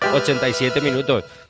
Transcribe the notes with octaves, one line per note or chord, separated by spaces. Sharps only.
G#3 G4 B4 D5 E5 F6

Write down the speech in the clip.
87 minutos.